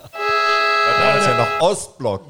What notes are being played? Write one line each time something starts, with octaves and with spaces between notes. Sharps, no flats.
G#4 E5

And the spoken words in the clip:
Weil damals ja, der- noch Ostblock.